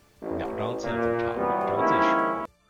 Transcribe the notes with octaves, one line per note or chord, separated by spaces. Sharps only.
A1
A#2
C3 E3 F#3 G3 B3
D#3 F3 G#3 A#3 C#4 E4